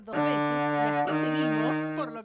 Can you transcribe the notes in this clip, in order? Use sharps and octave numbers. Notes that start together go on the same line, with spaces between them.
D3
D#3